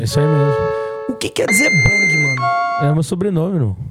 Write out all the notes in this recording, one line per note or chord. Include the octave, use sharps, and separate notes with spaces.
A4 C#5
C7
F5 C#6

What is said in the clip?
É isso aí mesmo. O que quer dizer Bang, mano? É meu sobrenome, não.